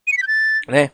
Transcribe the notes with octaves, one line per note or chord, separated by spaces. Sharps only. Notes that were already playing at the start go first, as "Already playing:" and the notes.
D#7
C#7
B6
G6
A6